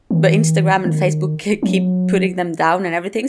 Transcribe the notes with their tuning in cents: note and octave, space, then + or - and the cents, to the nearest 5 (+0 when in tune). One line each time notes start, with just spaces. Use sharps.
D#3 +45
D#3 -25
F#3 -25